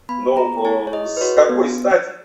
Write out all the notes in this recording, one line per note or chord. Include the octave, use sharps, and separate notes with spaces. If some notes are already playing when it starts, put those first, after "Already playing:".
B3 B5
G#4 A#5
E4 G#5
C#5
G#4 D#5
B4
F#4 C#5
B3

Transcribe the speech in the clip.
ну, э, с какой стати?